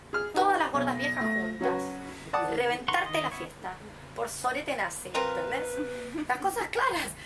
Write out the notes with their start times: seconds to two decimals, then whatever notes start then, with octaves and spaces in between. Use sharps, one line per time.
0.13 G#4 F6
0.34 D#4 G4 B4
0.74 B1
1.21 A3
1.60 F#3 C#4 F#4 B4
2.33 D5 F#5 A5 D6 D#6
2.88 B4 F#5 A#5 C6 C#6
3.05 D#3 D#5
3.32 B3 E4 C#5
5.14 C4 F4 A#4 B4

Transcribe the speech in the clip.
todas las gordas viejas juntas. Reventarte la fiesta por sorete nazi, ¿entendés? Las cosas claras.